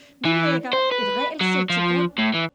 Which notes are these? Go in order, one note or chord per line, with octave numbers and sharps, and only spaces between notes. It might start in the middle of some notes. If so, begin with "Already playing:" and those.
E3
C5
B4
F#3
F3
A2
E3